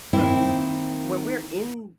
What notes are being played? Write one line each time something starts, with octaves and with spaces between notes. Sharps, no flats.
D#3 A#3 C4 E4